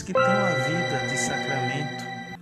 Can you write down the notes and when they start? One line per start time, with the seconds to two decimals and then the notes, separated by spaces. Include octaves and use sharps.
0.15 B2 C5 G5 E6 F6 B6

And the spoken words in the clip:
que tenha uma vida de sacramento